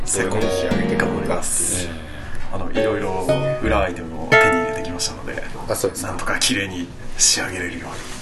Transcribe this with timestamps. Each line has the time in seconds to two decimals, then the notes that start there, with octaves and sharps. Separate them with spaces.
0.21 G3
0.41 A#4 C#5 D#5
0.71 D3 F#3 G#3 A#3 G4 A#4
2.75 G4 A4 C#5
3.29 C#3 F#4 D#5
3.66 C2
4.32 A4 E5 F5